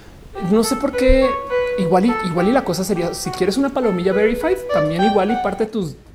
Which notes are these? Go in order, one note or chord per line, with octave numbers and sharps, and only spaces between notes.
G4
A4
B4
C#5
B4
A4
G4
G4
F#4
A4
B4
B4
D5
G5
F#5